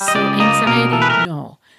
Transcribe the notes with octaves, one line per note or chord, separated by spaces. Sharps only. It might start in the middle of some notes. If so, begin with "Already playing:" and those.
Already playing: G3
D#5
C#2 D5
A#3 D#5
B2 A#4
E3 A4
B4
A#4